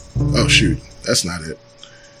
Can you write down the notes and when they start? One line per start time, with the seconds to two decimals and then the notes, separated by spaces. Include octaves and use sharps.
0.16 B1 D3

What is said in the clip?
Oh shoot, that's not it.